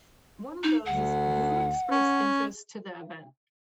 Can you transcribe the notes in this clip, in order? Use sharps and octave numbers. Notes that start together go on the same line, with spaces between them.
D#4
D2 F#5
C#4